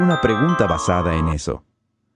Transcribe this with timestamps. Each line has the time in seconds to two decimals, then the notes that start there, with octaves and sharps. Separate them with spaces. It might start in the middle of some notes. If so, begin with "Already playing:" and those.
Already playing: D4 G4 C5 E5 G5
0.11 D#6
0.30 D6
0.49 C6
0.68 A#3 C#4 E4 A4 C#5 C#6
0.87 C6